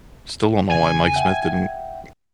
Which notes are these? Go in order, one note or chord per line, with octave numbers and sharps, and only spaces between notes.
E2 C#3 G#5
E5 F#5 G5